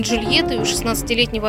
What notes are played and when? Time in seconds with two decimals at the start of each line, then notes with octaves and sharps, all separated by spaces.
0.09 F4 F5
0.17 G#4 G#5
0.25 C#2 C#3 F3 F4 F5
0.41 F4 F5
0.58 C#2 C#3 F3
0.92 C#3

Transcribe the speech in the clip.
Джульетты, и у 16-летнего